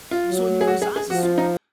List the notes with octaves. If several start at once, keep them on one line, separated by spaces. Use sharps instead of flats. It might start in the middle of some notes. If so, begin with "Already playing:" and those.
F4
F#3
G#4
F#4
G#4
G#4
F3 F#4
F4
D#4